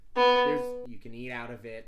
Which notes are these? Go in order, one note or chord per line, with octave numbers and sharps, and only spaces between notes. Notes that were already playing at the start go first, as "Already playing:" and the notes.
B3